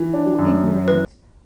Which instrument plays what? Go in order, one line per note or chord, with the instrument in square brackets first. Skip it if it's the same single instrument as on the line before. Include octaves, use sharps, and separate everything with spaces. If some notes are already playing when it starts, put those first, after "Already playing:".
Already playing: [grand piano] E3
D4
F#2
F#2
[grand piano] E3 [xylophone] B4